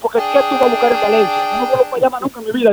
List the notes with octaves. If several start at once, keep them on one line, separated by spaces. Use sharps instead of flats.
D4 G#4 G5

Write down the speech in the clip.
porque ¿qué tú vas a buscar en Valencia? Yo no vuelvo para allá más nunca en mi vida,